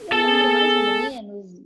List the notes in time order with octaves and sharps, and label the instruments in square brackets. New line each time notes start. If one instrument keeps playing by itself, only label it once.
[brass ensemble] B3 G#4 [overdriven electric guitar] A4 A5